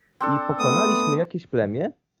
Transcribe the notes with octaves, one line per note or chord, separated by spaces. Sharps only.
C4 D4 A4
A3 B3 D#6